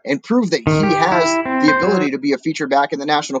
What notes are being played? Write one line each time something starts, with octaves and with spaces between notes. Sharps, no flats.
D#3
G4
E4
C4
C5
F#3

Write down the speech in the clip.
and prove that he has the ability to be a feature back in the National